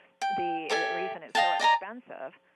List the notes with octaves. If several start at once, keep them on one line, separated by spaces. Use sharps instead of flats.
G5
G4 A4 E5 G#5
D#5 F5 G5 A5
D5 D#5 G#5 A#5